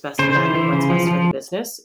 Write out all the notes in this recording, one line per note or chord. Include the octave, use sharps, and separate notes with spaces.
C#3 C5
E3
E3
C#3
F3
F3